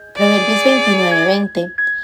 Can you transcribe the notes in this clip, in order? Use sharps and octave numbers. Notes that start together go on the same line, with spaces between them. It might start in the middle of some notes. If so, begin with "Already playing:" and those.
G#4 D5